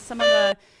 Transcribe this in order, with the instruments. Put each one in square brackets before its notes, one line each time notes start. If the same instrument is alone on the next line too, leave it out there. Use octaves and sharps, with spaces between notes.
[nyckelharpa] D5